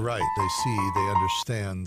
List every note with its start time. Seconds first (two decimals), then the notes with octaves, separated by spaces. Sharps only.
0.21 A5 B5
0.39 A#5 C6
0.58 A5 B5
0.78 B5 C#6
0.96 A#5 C6
1.15 A#5 C6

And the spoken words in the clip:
right. They see, they understand